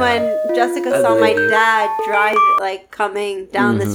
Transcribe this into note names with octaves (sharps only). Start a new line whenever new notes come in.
D#5
F4
C#5
A#4
G6
C#6
A5
A4
D7
D6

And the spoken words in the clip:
when Jessica I saw my you. dad drive like coming down the Mhm.